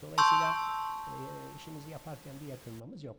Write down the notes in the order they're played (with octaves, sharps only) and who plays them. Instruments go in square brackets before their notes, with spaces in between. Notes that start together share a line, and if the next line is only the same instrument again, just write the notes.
[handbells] A5 C6 C#6 E6 G6